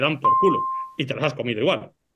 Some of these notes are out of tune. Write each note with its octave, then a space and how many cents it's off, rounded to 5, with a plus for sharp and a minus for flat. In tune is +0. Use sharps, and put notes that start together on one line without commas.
C6 +10